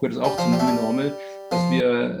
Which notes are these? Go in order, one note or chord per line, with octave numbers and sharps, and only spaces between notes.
G3
F3
G3
A3
G3
F3